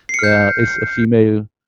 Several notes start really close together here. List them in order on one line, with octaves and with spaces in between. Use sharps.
C7 C#7 F6 G6